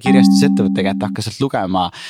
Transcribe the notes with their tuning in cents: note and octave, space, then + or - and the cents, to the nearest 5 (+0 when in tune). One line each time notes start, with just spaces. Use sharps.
G3 +0 C#4 -15